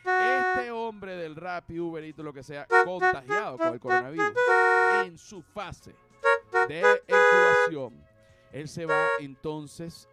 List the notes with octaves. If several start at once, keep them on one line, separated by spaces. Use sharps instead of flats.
F#4
F#4 A#4
F#4
G#4
E4
F#4
G#4
B4
F#4 A#4
A#4 C#5
F#4 A#4
G#4 B4
G#4 B4
A#4 C#5